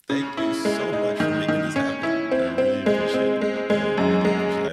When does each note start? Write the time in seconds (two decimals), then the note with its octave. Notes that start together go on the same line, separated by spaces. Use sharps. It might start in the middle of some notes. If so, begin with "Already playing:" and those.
0.10 C#3
0.37 E4
0.65 G#3
0.93 D#4
1.20 D#3
1.48 D#3
1.76 C#4
2.03 E4
2.31 C4
2.58 C4
2.86 G#3
3.14 C4
3.41 G#3
3.70 G#3
3.98 F#2
4.25 G#3